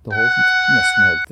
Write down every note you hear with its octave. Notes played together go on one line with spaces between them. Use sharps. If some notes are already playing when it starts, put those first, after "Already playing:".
F#5